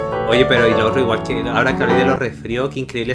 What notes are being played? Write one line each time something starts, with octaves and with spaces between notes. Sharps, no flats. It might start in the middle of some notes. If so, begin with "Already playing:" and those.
Already playing: D2 E3 A4 C#5
D2 G4 B4
D2 D5
F#3
B4 D5
G2 A4 C#5
F#3
E3
C#3
E2
F#3
A4
F#2 G4 B4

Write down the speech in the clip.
Oye, pero y lo otro, igual que ahora que hablé de los resfríos, qué increíble